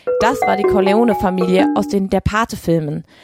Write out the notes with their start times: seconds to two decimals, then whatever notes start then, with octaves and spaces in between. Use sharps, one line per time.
0.07 B4
0.20 A4
0.42 F#5
0.64 F#4
0.86 G#5
1.11 G#5
1.41 A#4
1.59 D4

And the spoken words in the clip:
das war die Corleone-Familie aus den Der Pate-Filmen.